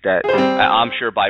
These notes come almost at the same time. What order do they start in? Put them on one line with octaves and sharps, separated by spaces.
G#4 C5 G3 C4